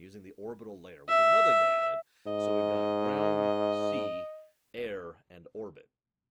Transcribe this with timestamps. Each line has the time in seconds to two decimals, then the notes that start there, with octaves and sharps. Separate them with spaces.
1.09 E5
2.27 G#2 D#5